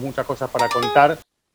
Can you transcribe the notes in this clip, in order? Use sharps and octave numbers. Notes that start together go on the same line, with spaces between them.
A#5
D5
G#4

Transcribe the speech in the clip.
muchas cosas para contar